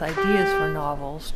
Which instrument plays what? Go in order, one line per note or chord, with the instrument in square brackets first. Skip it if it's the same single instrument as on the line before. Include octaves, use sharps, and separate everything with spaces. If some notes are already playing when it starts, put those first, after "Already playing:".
[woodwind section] G4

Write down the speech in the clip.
ideas for novels